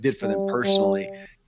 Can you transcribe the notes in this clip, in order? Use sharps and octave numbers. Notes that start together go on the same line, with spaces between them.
G3
G3